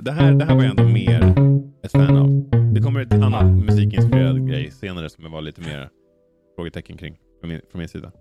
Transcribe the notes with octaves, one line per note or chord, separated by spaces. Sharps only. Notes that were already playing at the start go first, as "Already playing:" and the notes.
C#3
C3
A#2
A#2
F#2
C#3
C#3
C#3
A#2
G#2
A#2
G#2
F#2
G#2
A#2
C3